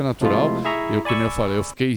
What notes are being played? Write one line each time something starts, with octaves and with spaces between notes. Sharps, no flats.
C3 F3 G#3 A3 E4 F4
E4 G#4 E5 A#5 C#6
D5 G#5 B5 C#6 E6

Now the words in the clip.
é natural. Eu, que nem eu falei, eu fiquei